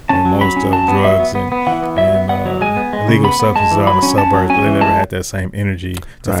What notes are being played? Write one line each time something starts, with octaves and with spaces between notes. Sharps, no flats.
C#4 A5
F#3
F#3 B5
C#4
F#3 A5
B3
F#3 E5
B3
B3
B3
E3 F#5
B3
F#3 E5
B3
B3 F#5
F#3
G#3 G#5
B3
G#3
C#3
B3 B5
B3
G#3 A5
E3
F#3 B5
C#4
C#4 A5
F#3
C#4 G#5
E3
G#3 A5